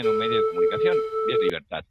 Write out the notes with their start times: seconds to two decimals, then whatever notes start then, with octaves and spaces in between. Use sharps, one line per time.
0.03 A4
0.91 A4